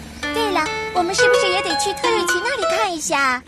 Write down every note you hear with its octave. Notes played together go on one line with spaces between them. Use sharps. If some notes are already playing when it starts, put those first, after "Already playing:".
D4
A4
E5
B3
C#5
G#5
F4
F#6
E5